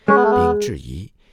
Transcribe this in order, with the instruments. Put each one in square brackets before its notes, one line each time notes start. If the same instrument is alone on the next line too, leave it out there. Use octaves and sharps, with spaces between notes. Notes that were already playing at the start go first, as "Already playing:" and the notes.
[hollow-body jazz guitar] G#3 [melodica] C#4
[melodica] B3
A3
B3